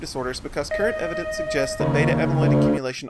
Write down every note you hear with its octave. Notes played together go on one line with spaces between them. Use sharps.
D#5
D#2 C#3
D2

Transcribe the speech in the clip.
disorders because current evidence suggests that beta amyloid accumulation